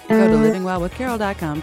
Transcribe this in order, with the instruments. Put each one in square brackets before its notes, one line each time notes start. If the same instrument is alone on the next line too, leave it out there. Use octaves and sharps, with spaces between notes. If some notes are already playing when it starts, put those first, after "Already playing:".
[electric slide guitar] A3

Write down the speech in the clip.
Go to livingwellwithcarol.com